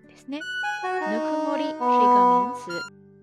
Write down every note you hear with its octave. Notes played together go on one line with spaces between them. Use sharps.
F#6
G#5
F#4
D#4
B3
F6